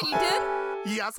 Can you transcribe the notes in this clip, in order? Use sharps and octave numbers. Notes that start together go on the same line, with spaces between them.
C#4 G4 A4 B4 E5 G#5